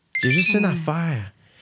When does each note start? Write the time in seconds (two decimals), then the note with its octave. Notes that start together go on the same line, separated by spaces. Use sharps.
0.15 C7
0.23 A6
0.31 D7
0.38 E7
0.46 D#7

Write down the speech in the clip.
J'ai juste une affaire.